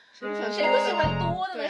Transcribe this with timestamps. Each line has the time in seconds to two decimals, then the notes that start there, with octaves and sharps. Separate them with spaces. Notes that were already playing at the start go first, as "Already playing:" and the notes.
0.23 G#3
0.64 D5 A#5 C7
1.03 F1 A3